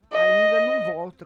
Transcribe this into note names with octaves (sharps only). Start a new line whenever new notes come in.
D#5